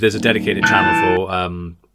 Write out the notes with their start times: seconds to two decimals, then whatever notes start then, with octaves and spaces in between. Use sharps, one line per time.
0.13 D#1
0.63 E3 A5 F#6 G6